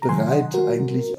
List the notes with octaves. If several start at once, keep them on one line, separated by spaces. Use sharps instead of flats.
A#5
C3 D#3 F#3 G#5 C6
D#5 F#5
F#4 A#4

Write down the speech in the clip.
bereit, eigentlich